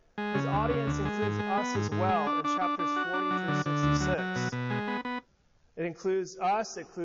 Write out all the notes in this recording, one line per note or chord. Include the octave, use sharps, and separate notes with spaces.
G#3
C#3
D2
C#3
D2
G#3
G#2
G#3
B3
G#2
G#2
G#3
D4
D4
D4
D4
F#4
D4
F#3
D3
D3
D2
F#3
F#3
B2
B2
G#3
B3
B3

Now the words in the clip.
His audience includes us as well in chapters 40 through 66. It includes us, it,